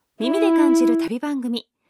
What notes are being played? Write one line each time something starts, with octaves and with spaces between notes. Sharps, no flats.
E4